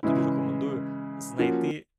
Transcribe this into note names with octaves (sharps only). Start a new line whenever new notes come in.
C#3 E3 G#3 C#4 E4
F3 A#3 C#4 F#4